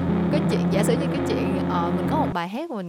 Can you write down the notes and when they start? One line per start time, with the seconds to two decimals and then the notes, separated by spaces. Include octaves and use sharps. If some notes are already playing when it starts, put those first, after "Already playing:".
Already playing: F2 C#3
0.09 F3 G#3
0.30 F2 C#3 E3 G3
0.45 E3
0.53 F3
0.74 E3 G3
0.96 E3
1.17 F2 C#3 F3
2.04 F2 C#3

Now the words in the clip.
cái chuyện giả sử như cái chuyện uh, mình có một bài hát mà mình